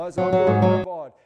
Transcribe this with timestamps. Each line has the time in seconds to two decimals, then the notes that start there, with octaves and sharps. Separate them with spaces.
0.18 F#3
0.33 F#3
0.47 G#2
0.62 F#3